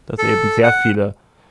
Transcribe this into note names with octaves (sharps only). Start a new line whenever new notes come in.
A4
F#5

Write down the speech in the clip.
dass eben sehr viele